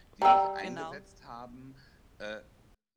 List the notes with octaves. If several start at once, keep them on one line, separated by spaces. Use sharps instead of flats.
G3 G5 A#5 E6